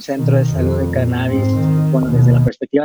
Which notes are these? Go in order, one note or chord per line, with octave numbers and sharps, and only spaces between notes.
B2 D#3
F2
A#2
G#2 C4
D#3
D#2 B2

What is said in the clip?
centro de salud de cannabis, bueno, desde la perspectiva